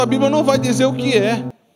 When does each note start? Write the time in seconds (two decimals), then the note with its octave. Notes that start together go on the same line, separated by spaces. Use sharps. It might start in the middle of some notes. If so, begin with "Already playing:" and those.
Already playing: B2
0.09 A3
0.54 C3
0.99 B3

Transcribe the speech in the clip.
A Bíblia não vai dizer o que é.